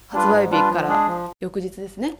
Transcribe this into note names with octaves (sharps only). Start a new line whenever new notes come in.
G3 D4 F4 B4
G#2
G3 D4 F4 B4
F3
G#3 D4 G#4
F3